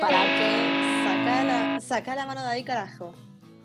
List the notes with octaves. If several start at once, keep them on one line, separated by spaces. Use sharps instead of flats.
C#4 E4